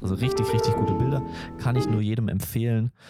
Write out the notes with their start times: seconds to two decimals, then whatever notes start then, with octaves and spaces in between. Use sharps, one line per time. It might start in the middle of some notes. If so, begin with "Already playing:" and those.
Already playing: D2 D3 G3 C4 F4
0.23 G4
0.36 A4
0.48 A#4
0.61 A4
0.74 E2 C#3 E3 G#3 A4
1.76 D#3 G3 G#4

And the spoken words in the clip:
Also richtig, richtig gute Bilder. Kann ich nur jedem empfehlen,